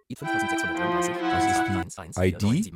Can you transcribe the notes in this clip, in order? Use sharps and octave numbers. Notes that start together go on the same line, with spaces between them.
E4 G5
F3
E4 F#5